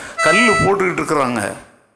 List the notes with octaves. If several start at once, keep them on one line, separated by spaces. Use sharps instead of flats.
E5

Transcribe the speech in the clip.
கல் போட்டுக்கிட்டு இருக்கிறாங்க.